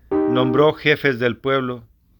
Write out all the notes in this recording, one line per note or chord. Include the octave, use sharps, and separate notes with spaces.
D#4 G4